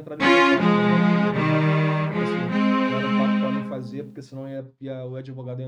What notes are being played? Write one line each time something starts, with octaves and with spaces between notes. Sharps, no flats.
C#4 F4
F3 G#3
D#3 G3
F3 G#3
G#3 C4